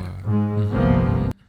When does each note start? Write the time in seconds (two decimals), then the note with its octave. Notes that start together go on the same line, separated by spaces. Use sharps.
0.25 G#2 G#3
0.71 G1 C2 C3 F3 A#3 B3